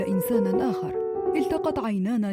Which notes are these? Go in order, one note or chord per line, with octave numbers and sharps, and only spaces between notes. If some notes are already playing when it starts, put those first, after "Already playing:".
Already playing: A#4 C5
B4
B4
A#4
F#4
A4
G4
F#4
G4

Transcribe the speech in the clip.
إنسانا آخر. التقت عينانا